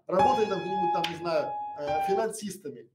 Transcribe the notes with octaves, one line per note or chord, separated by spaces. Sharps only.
G#5
G5